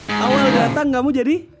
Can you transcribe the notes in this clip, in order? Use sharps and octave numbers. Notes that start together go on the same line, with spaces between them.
G#2
G#2 C#3 F3 A#3 D4
G#2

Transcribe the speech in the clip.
Awal Iya. datang kamu jadi